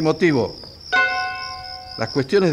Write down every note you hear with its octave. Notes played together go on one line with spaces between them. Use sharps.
C5 F#5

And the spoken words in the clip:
motivo. Las cuestiones